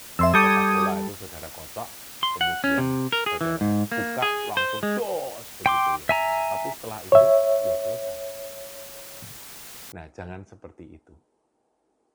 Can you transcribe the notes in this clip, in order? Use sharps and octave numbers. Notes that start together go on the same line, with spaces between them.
F2 E5 C6 E6
G3 A4 D6 D#6 G6 G#6
C6
F#5
C#4
C3
A#4
G#4
E3
G#2
A#3
G#4
C5
G#3
G5 C6 D6
E5 G#5 A#5
C#5 E5